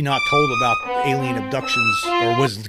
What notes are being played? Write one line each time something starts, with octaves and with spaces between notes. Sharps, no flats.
D6
D#6
B3
C4
E6
F4